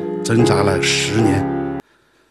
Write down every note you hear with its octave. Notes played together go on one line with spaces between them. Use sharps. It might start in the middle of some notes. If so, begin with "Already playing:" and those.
Already playing: G2 F3 G#4
C#2 C#3 F3 G#4
C#2 C#3 F3 G4